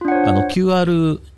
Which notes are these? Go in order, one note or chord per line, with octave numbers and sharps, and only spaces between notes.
D4 F4 C5 C#5 F#5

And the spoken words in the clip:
あの QR